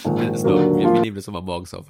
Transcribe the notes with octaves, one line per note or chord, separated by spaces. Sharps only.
A#1 G#2 D#3
D#2 D3 F#3 A#3
F3 A#3 F4